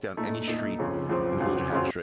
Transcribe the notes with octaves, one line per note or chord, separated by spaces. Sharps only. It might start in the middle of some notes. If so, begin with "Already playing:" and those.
A#2 A3 D#4
A#2 A3 D#4
C#2 C#3 F3 C4
C#2 C#3 F3 C4
C#2 C#3 F#3 C4 F4
C#3 F#3 C4 F4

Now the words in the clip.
down any street in the village of Haverstraw